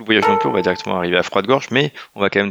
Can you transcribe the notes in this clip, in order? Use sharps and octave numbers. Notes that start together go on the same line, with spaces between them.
A4 A#4